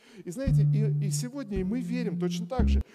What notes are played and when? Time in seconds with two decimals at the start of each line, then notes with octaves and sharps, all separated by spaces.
0.47 D3
1.56 F3
2.59 C#2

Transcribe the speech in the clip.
И знаете, и, и сегодня и мы верим точно так же.